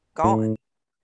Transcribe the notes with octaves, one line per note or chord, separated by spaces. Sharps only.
A2